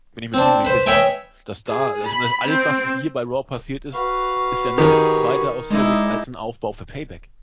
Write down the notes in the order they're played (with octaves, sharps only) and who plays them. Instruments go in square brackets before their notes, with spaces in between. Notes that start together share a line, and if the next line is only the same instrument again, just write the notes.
[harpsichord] C4 D4
B4 C5
B4 C#5 D#5 E5 G5 G#5
[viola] G#4
B5
C4
[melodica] F#4 B4 [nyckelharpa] F5
[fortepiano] D#3 [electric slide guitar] G4 G#4
[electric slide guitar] G#3 [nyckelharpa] D#4 E4 [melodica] G#4 D5